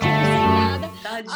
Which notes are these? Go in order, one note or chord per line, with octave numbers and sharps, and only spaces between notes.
G1 A3
G3
F#2